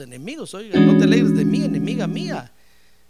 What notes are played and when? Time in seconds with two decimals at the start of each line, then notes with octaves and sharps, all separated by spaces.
0.74 E3 G#3 C#4 D4 F#4